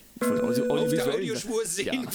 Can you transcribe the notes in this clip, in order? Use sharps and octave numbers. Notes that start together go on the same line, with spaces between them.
A#3 B3 B4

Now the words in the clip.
ich wollte Audio, Auf der Audiospur sehen ja.